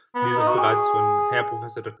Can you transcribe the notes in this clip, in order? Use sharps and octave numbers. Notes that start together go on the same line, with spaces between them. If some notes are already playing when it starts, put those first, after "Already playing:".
B3
B3
D#4
F#4
G#4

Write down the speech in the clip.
wie es auch bereits von Herrn Professor Dr.